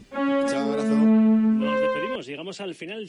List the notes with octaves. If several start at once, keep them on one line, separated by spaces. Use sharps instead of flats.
C#4
A3
C5